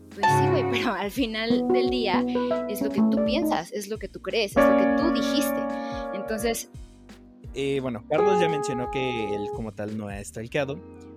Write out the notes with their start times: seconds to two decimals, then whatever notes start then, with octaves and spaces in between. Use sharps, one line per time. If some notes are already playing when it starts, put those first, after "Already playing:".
0.23 G#2 C#3 F#4 A5
1.50 B3
1.70 F#4
2.14 B3
2.35 B4
2.51 E5
2.81 C#4
2.98 A3
3.17 D5
3.42 D#4
4.56 A#3 C#4 C#5 D5
8.18 G#4